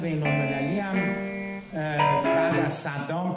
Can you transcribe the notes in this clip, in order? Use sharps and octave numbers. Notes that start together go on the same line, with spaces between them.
A3 C4
G3 A#3
B1 B4 D#5 A#5 B5
C#4 E4 F4 G#4 E5
C3 D4 E4 A4